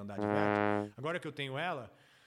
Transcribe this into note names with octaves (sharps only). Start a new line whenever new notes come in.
G#2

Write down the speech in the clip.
andar de vert, agora que eu tenho ela,